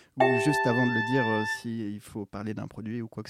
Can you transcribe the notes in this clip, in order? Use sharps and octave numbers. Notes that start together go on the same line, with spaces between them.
G4 E5 G5 A5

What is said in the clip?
ou juste avant de le dire euh, s'il faut parler d'un produit ou quoi que